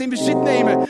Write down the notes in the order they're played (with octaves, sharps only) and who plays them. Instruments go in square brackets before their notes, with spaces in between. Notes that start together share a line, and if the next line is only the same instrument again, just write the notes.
[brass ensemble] C3 F#3 A3 C4 D#4